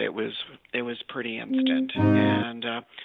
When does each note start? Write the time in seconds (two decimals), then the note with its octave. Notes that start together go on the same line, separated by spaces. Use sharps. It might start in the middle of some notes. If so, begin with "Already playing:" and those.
1.50 C4
1.97 G#2 C3 D#4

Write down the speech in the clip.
It was it was pretty instant, and uh,